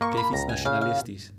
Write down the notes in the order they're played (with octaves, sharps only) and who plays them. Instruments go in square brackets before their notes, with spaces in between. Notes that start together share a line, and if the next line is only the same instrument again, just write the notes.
[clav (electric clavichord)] A#3 [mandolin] C#6
[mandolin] C#6
B5
[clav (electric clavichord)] C#2 [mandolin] A#5
[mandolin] G#5
[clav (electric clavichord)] C#3 [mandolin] F5
[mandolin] F5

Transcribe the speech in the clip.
Het heeft iets nationalistisch.